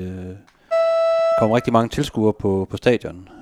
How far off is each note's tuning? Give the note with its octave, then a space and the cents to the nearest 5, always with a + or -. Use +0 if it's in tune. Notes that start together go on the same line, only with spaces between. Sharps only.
E5 +0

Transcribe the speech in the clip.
Øh, kommer rigtig mange tilskuere på, på stadion.